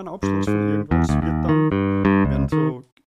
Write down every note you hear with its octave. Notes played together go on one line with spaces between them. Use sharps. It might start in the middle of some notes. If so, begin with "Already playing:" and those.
G2
G#2
E2
D2
D#2
D#3
G2
G2
C#2
D#3